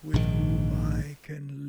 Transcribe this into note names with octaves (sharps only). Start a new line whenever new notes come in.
A#1 G#2 B2 D#3